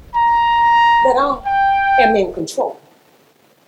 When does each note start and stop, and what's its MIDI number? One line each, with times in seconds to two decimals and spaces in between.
0.15 1.18 82
1.46 2.14 79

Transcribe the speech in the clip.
that I am in control.